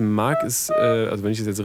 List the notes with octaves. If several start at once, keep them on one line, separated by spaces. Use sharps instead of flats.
E5
D#5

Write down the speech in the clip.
mag, ist, äh, also wenn ich das jetzt